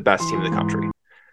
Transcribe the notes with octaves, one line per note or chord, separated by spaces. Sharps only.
E3 C6
E3
G#2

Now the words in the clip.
best team in the country.